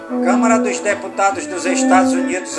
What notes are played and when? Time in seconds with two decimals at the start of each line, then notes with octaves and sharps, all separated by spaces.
0.11 B3
1.66 C4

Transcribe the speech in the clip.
Câmara dos Deputados dos Estados Unidos